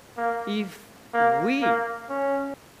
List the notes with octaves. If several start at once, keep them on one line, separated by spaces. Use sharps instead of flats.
A#3
A#3
A#3
C#4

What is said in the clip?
if we